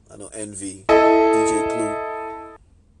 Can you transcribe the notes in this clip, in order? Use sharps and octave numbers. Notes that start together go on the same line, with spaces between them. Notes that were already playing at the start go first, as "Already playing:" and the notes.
E4 A4 D#5